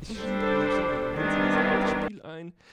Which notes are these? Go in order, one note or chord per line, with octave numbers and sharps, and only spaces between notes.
G3 D4 A4 C5
D#3 E3 G3 B3 C4 D4